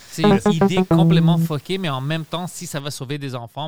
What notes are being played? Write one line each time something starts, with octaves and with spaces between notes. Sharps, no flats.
G#3
G3
G#3
G3
F#3
E3